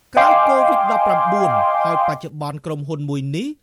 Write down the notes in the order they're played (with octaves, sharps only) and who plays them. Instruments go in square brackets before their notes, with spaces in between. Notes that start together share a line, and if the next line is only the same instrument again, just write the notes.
[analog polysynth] D#5 F5 G5 G#5 C6 D6